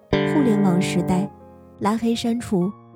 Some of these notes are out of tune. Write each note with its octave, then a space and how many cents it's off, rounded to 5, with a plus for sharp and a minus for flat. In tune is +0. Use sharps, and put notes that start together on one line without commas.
D3 +0 G3 +0